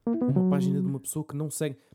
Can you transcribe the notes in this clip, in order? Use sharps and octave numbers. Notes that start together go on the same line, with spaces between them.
A#3
E4
B3
C#3
F#3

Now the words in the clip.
para uma página de uma pessoa que não segue?